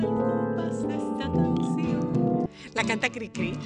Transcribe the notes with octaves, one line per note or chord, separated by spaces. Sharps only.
A3 C4 G#4 A4 B4
A#3 C5
D4 G4
C#3 E3 F3 B3 G4
C3 D#3 G#3 B3 F4